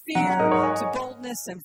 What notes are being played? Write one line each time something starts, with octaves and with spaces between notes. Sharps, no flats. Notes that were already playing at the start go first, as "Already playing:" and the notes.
F#3 F#5 A#5
F#5 A#5
G#2 A#4 D#5
C#5 F#5
D#5 G#5